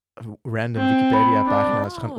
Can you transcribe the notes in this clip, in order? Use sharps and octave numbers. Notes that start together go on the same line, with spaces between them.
C4
B5
D4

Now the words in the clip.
random Wikipedia-pagina's gaan Oh.